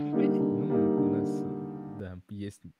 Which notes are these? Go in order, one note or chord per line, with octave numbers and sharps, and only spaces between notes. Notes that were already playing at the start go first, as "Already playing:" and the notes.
Already playing: D3
G3 A#3 D#4
D3
G3 A#3 D#4
D3